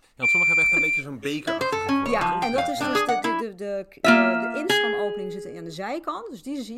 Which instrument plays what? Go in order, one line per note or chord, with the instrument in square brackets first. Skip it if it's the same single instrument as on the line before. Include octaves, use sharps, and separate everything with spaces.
[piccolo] D7
[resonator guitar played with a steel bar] E4
C5
A4
C#4
C#5
F3
G5
F5
D4
G#4
F#5
E4
A#3 F4 E5
G#4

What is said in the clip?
Ja, want sommigen hebben echt een beetje zo'n bekerachtige vorm. Ja, toch? en dat Ja, is ja. dus de, de, de, de, de, de instroomopening zit aan de zijkant, dus die zie